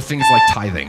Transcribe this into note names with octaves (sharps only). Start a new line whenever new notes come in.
A5